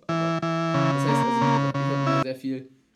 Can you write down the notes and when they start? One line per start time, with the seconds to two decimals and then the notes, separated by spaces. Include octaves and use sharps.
0.09 E3
0.42 E3
0.74 C#3
1.08 A#3
1.41 C#3
1.74 C#3
2.07 E4